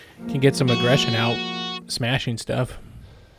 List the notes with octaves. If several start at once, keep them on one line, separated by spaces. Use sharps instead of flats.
F3 G#3 A#3
F#4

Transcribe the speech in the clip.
Can get some aggression out, smashing stuff.